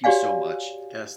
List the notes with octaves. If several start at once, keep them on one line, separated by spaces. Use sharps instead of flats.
F#4 G4 C#5 D5 F5 G#5